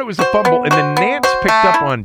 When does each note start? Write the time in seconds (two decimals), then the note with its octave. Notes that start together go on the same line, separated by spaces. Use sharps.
0.19 F#4 C5
0.45 B3
0.71 F#4 C5
0.97 B3
1.23 F#4 C5
1.48 A3
1.74 E4